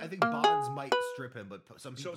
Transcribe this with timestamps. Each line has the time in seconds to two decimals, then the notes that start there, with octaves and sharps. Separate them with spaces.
0.22 A#3
0.44 G#4
0.92 B4